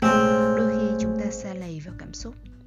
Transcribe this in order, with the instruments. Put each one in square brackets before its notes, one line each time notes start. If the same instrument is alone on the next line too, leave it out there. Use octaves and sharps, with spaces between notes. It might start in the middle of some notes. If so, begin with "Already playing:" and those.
[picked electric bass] A#1 C3 [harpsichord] G#3 C#4 F4 [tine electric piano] A3 [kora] C4